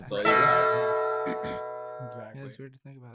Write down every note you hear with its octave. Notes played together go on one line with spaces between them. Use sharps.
B2 A4 E5